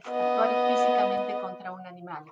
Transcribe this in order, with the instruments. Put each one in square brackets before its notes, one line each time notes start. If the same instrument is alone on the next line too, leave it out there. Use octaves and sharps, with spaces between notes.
[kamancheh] B3 D#5